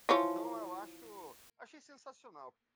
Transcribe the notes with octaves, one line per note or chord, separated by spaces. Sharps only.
E3 F3 C#5